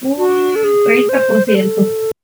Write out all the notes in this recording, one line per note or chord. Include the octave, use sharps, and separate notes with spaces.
F#4
A4
G#4
C5
C5
A4